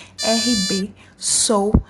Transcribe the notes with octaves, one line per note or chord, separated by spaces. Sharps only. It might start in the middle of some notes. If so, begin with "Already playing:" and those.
D5